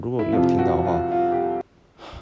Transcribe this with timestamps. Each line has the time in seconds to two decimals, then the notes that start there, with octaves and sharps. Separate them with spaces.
0.19 E4
0.33 F2 C3 F3 F4
0.59 F#4
0.86 F4
1.12 F4
1.32 G4